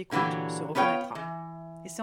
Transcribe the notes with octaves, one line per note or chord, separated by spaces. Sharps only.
A#2 D3 E3 F#3 G4
B3 D4 F4 C#5 G5
E3